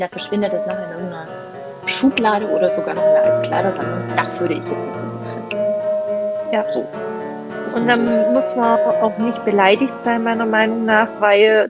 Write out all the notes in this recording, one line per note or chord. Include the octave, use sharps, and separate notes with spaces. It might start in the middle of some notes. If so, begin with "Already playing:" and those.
B3
D4
G#3
B3 D4
C#3
F#3 B3
C#3
F#3 B3
G3
B3 D#4
G3
B3 D#4
A#2
F#3 B3 E4
A#2
F#3 B3 E4
A#2
F3 A3
A#2
F3 A3
G#3
C4 D#4
G#3
C4 D#4
D3
F#3 A3 D4
D3
F#3 A3 D4
F#3
B3 D#4 G#4
F#3
B3 D#4 G#4
F3
A#3 C#4
F3
A#3 C#4
F#3
A3 C#4 E4
F#3
A3 C#4 E4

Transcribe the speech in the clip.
da verschwindet das nachher in irgendeiner Schublade oder sogar noch in der Altkleidersammlung, das würde ich jetzt nicht so gut finden. Ja. So. Das und dann so. muss man auch nicht beleidigt sein, meiner Meinung nach, weil